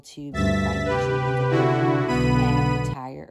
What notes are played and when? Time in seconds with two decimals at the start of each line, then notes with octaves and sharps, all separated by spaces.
0.33 D2 G2 E5 A6 B6
0.85 C3 G4 B4
1.51 D3 E4 F#4
2.08 B1 D3 B3 B5 D#7